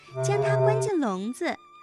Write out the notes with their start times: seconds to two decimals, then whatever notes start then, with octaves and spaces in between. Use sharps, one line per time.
0.14 C3
0.33 C#3
0.43 C3
0.60 C3